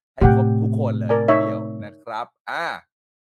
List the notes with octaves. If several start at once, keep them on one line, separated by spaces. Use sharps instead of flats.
A2 C3 G4 F#5 G5
A#4 D5 G#5
D#4 C#5 E5